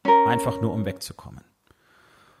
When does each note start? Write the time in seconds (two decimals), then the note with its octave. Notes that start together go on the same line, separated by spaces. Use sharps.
0.05 C#4 A#4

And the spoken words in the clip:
Einfach nur, um wegzukommen.